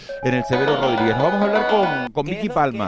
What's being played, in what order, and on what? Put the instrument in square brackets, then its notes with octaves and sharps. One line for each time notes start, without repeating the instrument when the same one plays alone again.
[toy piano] C#5
G#5
E5
[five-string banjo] B3 [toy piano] C#5
[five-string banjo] A#3 [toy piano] G#4
[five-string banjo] A#3 [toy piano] G5
[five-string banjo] B3 [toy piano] C#5
[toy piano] G#5
[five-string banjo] B3
[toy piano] E5
[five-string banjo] C#4 [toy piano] D#5
[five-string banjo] B3 [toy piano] C#6
[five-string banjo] A#3 [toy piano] G5
[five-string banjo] B3 [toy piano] C#5